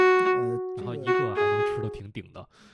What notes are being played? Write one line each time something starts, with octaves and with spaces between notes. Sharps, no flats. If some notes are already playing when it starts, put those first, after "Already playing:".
Already playing: F#4
F#4
G#4